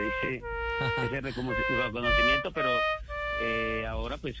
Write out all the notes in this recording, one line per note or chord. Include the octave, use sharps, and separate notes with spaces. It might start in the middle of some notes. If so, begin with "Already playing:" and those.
Already playing: C5
A#4
C5
D5
D#5
D5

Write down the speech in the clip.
dice, ese recono- reconocimiento, pero eh, ahora pues